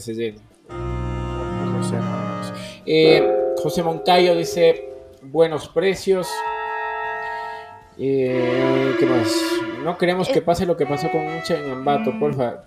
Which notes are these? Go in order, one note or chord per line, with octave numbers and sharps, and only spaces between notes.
B1 C4 D#4 F4
A#2 D3 F#3
G#2 D4 D#5
F4 G4 G#4 C5 E5 F#5
A4 E5 F5 G#5 A#5
E4 F4 C#5 D5 F5 B5
F#4
E5
A3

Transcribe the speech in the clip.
se llena. O, no sé, más o menos. Eh, José Moncayo dice, buenos precios. Eh, ¿Qué más? No queremos que Eh. pase lo que pasó con Uncha en Ambato, porfa.